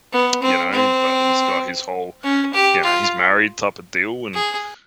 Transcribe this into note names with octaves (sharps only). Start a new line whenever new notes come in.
B3
C4
C4
C#4
G4
F4
G#4